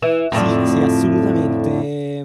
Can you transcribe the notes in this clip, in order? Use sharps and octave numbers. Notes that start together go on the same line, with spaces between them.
E3
F2 A2 D3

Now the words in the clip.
Sì, sì, assolutamente.